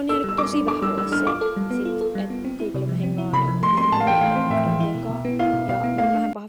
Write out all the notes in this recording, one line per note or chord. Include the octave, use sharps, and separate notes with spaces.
A4 E6
G3 E6
G3 D6
D4
A4 D6
G3 E6
G3 E6
D4 F6
F4 D6
A4
G3
B3
F4
A4
G3
B3
C4
E4
C3
F3
C4
E4
C3 B5
F3
A3 C6
C4 C6
A2 A5
F5
E3 G5
A3 F5
C4
A2 E5
E3
E4
B2
B2
B3
E4 F5
B2
B2 F5
B3
A3 F5
D4